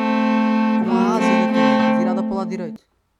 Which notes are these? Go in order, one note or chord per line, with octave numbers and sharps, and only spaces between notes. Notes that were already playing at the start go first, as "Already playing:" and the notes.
Already playing: A3 C4
F#3 A#3
A3 C4
A3 C4